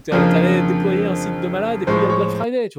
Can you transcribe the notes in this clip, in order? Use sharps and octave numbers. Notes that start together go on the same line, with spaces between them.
F2 C#3 F3 A#3 D4
A2 F3 G#3 C5
C#5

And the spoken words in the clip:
t'allais déployer un site de malade et puis il y a le Black Friday tu